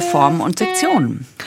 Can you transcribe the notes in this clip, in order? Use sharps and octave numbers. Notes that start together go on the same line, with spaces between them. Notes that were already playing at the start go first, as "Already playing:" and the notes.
Already playing: F4
F#4